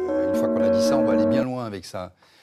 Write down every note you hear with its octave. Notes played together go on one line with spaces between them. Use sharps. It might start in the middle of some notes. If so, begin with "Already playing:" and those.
Already playing: F#4
D#4 C#5
A#3
A#3 C#5
D#4
A#3 C#5